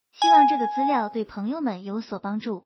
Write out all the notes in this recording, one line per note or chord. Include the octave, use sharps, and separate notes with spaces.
G#5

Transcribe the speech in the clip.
希望这个资料对朋友们有所帮助。